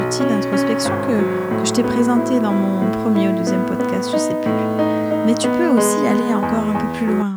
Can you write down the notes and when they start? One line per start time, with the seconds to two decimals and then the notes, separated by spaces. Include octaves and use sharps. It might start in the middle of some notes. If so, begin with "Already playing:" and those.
Already playing: B1
0.20 C#4
0.53 C#4
0.85 G#1
1.19 F#3
1.51 A2
1.84 B3
2.16 E4
2.49 E4
2.82 A2
3.15 E4
3.47 B3
3.80 B3
4.13 D#4
4.46 A2
4.79 D#4
5.11 D#4
5.44 B3
5.77 G#3
6.09 B3
6.43 E2
6.75 E2
7.07 F#3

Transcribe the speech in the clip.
outils d'introspection que, que je t'ai présentés dans mon premier ou deuxième podcast, je ne sais plus. Mais tu peux aussi aller encore un peu plus loin